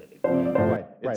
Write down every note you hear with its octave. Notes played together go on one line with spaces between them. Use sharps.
F3 C5
C3 D5
D5
A2 F3 C5